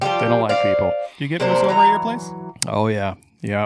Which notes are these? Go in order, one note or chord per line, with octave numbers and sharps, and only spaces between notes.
F3 G3 F4 G4
C5 D5 F5
C3 A#3 D4 C5
E3 F#3 A#5